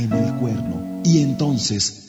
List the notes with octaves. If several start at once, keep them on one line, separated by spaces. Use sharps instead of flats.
C3 A#3 C#4 E5
F#3